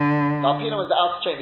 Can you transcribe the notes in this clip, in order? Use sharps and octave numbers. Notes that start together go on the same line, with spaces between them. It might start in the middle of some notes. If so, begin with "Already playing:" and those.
Already playing: D3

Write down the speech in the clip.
The Alpina was the outer chamber.